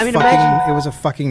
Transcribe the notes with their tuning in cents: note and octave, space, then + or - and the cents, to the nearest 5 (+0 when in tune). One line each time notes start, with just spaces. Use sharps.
B4 +20 F#5 -10 A#5 -10